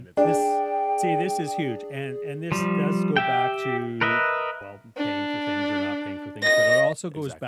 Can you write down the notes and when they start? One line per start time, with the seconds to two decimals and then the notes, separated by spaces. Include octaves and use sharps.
0.17 D4 G#4 D5 G5
2.52 F3 G3
3.16 G4 E5 G5
4.01 A#4 B4 D#5 E5
4.97 D4
6.42 D#5 A#6